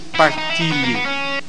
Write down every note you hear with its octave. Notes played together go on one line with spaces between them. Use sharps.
E4
D#4
D#4
E4
D#4
B3
A#3
B3
C#4